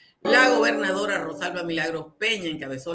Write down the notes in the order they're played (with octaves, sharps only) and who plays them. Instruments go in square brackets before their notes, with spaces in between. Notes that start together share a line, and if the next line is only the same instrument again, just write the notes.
[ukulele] D4 G4 G#4 C#5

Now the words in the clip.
La gobernadora Rosalba Milagros Peña encabezó